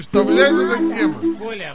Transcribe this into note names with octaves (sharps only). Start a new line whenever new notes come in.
G#3 C4 G#4
E4
F#4
E4
F#4
E4
D#4
E4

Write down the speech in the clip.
вставляет эта Надо. тема. Коля,